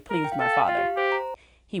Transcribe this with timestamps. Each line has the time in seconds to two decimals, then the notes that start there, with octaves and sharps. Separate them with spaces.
0.10 A#4
0.25 G5
0.32 F5
0.39 A4 G5
0.53 F5
0.68 F4 F5
0.78 G4
0.96 G4 C5
1.12 A#5